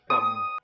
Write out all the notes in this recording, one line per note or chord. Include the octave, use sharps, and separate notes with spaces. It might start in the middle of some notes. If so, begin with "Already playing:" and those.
D#6